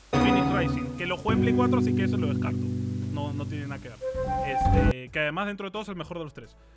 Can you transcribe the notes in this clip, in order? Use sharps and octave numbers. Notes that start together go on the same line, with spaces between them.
D#2 C#3 B3 D#6
G2 B2
C5
C2 C5
D4 G5
F#2 C4
G#1 D#4 B4